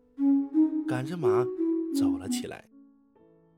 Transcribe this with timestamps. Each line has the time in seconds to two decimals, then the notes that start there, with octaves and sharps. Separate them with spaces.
0.18 C#4
0.54 D#4
1.22 F#4
1.57 E4
1.91 C#4
2.27 B3